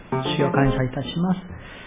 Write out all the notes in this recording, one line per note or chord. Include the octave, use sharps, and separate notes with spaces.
C3
D3 F3
F3 G#3
G#3 C4